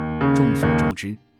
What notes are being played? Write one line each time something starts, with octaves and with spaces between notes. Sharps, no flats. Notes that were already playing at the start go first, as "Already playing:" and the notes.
Already playing: D#2
C#3
D#2